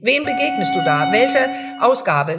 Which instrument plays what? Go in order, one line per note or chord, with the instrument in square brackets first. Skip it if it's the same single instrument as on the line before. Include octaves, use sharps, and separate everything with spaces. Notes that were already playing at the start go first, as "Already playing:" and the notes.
[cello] C#4 F#5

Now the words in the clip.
Wem begegnest du da? Welche Ausgabe?